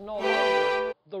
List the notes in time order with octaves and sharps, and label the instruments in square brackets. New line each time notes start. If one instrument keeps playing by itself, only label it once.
[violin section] A3 G4 B4 G5